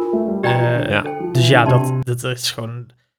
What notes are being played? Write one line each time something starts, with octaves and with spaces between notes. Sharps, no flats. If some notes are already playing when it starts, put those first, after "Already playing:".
Already playing: D4 F4 A#4
A3
G3
F3 G4 D5 G5 A#5
E3
D3
A4 C5 G5
F3
E3
D3
C3 G4 D5 A5 C6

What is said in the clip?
Eh, Ja. Dus ja, dat, dat is gewoon...